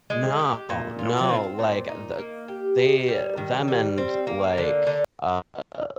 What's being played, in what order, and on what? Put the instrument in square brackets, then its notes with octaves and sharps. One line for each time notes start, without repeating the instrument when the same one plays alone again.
[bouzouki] G#3
G4
A#2
F4
C4
A#2
D#4
A#3
G4
D#4
G3
D#3
G3
C4
A#3
D3
D3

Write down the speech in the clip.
No, no, Okay. like the, they them and like uh